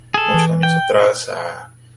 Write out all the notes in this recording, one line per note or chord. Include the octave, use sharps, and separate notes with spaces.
G#4 A4
E3
G5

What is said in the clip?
muchos años atrás, a